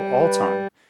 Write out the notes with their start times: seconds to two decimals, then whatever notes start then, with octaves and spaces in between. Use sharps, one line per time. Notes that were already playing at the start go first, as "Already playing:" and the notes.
Already playing: G3
0.22 B4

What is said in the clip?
all time,